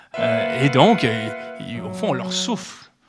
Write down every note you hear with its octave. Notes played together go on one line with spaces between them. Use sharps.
A#3 F4 B4 E5 F#5
F#3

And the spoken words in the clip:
et donc, au fond, on leur souffle